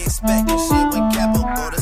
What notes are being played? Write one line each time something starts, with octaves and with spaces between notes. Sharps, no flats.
A3
E4
D4
A3
A3
B3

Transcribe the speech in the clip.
expecting shit when Capo go to